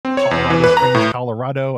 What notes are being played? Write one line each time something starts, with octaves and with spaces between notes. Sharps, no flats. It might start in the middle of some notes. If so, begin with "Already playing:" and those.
C4
C#5
E2
E3
B4
A#5
A2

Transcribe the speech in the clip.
Colorado Springs, Colorado.